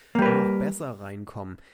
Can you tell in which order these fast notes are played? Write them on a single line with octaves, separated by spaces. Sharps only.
A#3 G3 B4 A#4